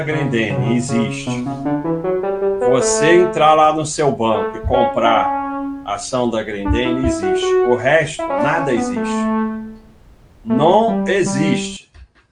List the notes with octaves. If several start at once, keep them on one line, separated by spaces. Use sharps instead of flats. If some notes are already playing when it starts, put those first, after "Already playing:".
C#3
C#3
B2
C#3
C#3
B2
C#3
D3
E3
F#3
G3
G3
B3
A3
A3
C#4
D4
C#4
D4
E4
E4
F#4
F#4
E4
C#4
D4
C#4
B3
A3
A3
G3
G3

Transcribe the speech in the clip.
Grendene existe. Você entrar lá no seu banco e comprar ação da Grendene existe. O resto, nada existe. Não existe.